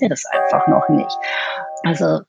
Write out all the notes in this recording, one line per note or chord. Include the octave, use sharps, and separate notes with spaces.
G4 C#5 D#5 F#5 G5
F4 F#5